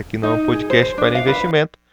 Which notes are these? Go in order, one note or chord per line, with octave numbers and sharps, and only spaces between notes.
D#4
G#4
C5
D4
F5
B4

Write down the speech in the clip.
aqui não é um podcast para investimento,